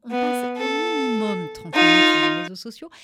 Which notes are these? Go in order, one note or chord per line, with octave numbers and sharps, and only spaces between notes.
B3
A4
D#4 F4